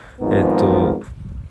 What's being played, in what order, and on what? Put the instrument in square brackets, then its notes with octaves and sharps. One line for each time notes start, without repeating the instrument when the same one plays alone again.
[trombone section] G#1 G#2 F3 B3 A#4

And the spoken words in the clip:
えー、っと、